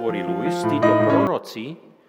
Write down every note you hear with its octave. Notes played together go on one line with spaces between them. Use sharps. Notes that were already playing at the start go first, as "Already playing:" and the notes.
Already playing: F4 F5
F3
F3
F3
A2
A2 D#4 D#5
A2
C#4 C#5